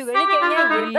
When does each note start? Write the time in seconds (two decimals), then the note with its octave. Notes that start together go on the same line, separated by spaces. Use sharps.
0.15 G4
0.28 G4
0.42 F4
0.56 E4
0.70 D#4